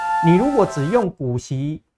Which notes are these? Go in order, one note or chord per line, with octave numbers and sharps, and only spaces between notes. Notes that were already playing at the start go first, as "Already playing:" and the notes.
Already playing: F5 A5
E5 G5
C5 E5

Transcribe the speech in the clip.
你如果只用股息。